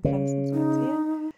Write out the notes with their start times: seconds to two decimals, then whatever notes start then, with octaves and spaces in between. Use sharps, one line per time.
0.04 C#3
0.53 D#4